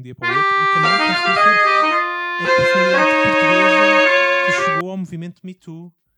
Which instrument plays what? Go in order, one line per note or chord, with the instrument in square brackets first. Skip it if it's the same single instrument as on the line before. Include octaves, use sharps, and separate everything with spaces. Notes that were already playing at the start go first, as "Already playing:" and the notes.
[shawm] F4
G4
[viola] F5
[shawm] D#4
F4
G4
[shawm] G#4 [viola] D#5
[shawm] G4
D#4
F4
[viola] C5
[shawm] C#4
[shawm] D#4 [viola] C#5
[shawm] F4
G4